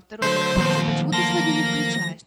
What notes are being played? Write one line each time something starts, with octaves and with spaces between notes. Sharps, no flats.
D3 F#3 A3 C5
D#2 A#2 F3 F#3 A3 B3 C4
D#3 A#3 A5 C6 A#6